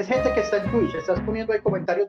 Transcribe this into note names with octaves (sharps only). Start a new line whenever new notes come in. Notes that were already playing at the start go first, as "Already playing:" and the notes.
C#2 C#3 G#3 D#5
C#2 B2 G#3 B3 C#5
C#2 C#3 G#3 B3
D#3 F#3 B3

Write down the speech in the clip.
gente que está en Twitch. Estás poniendo ahí comentarios